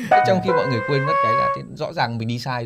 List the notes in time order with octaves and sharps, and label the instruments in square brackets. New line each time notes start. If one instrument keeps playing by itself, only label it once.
[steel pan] D#5 F#5
[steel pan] B4 [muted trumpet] C5
[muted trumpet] C#5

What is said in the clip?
Thế trong khi mọi người quên mất cái là thế rõ ràng mình đi sai